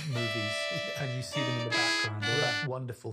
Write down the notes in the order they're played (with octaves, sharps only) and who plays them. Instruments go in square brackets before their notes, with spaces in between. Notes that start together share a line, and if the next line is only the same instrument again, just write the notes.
[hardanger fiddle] D5 E5
D#4 D5
[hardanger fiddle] E4 [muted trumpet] G#4
[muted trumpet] D4 [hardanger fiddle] F#5